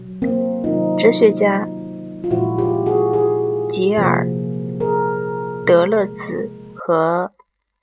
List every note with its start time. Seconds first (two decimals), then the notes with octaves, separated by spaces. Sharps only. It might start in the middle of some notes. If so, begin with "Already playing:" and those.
Already playing: B2 F#3
0.22 A#3 C4
0.64 C3 D#3 F#3 A#3 D#4 F4
2.24 F4
2.31 A#2 F3 G#3 E4 F#4
2.58 F4 G4
2.86 F#4 G#4
3.13 F#4 G#4
3.97 C3 F3 A#3
4.80 G#4 A#4
5.64 B2 G#3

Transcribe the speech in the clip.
哲学家吉尔·德勒兹和